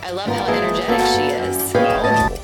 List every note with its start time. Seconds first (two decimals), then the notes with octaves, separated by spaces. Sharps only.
0.25 D#2 G#2 B3 F4 F#4 A#4
0.48 E3 F3 G#3 A#3 G#4
0.88 A#3 B3 F#4 A4
1.39 F#2
1.75 G#4 B4 C#5 D#5 F5 G5
2.04 D2 A2 C#5 D#5 A5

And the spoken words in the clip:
I love how energetic she is. Knowledgeable.